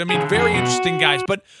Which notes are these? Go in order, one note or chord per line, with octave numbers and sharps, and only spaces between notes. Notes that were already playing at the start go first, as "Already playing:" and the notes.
D3 G#4
F2 F#4
G#4
B2 F#4